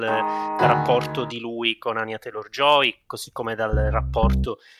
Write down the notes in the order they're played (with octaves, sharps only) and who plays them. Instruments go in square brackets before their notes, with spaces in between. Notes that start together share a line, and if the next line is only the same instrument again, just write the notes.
[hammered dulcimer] D#3 G#3
[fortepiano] D2 D#3 F#4 [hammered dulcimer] G#5 B5
[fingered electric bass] C2
C2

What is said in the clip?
dal rapporto di lui con Anya Taylor-Joy, così come dal rapporto